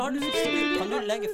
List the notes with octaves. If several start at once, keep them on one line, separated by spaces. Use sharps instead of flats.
C5
E4
D4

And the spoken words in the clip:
har du så skutt? Kan du legge